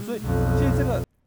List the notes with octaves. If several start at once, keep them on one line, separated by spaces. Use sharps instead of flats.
B1 F2